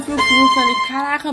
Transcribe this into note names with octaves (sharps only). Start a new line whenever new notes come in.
C6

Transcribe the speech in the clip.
vi o filme, eu falei, caraca,